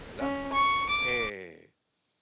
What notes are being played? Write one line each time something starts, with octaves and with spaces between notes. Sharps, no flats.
C#4
C#6
D6